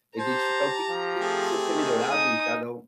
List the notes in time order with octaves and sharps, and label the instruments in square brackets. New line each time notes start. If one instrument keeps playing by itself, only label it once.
[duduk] G4 [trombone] C5 [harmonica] A5 [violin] A#5
[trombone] F3
[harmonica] A3 C4 G#4
[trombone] D#3
[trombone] D#4 [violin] G#5 D#6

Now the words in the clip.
é identificar o que, que, precisa ser melhorado em cada